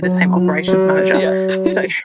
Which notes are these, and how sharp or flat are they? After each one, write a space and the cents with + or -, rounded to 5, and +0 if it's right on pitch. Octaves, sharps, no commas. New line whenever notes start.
F#3 -20
F#3 +40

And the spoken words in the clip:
the same mm. operations manager. Yeah. so